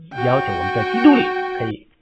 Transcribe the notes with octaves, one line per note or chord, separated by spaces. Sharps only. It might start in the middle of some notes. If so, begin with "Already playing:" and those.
F#4 G5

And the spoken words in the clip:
要求。我们在基督里可以